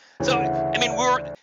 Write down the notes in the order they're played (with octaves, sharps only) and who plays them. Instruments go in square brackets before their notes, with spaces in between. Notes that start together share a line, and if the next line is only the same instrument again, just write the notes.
[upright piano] D2 C#3 E3 [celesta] C#5
[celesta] F#5
E5
E5
D5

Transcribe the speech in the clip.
so, I mean, we're